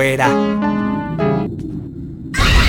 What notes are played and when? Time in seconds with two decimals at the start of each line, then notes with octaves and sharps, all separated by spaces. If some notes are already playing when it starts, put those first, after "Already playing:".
0.24 G#3 C#4 G#4
0.62 D4 A5
1.19 C#3 G3 G#4 E5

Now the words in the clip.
era.